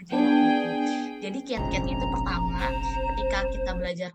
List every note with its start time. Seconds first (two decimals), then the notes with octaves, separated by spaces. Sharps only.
0.12 B3 D4 G#4 G5
1.57 F1 A#1 G#3 C4 C#4 A#5
2.59 C5